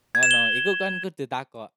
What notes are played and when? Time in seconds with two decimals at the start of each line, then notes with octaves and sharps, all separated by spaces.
0.15 G#6
0.23 E7
0.31 G7